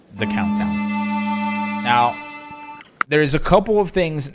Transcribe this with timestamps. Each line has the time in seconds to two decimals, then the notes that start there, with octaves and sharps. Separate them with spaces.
0.19 G#2 D4 E6